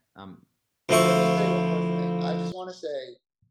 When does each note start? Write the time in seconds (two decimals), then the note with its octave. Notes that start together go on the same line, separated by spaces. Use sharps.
0.89 D2 F3 E4 C#6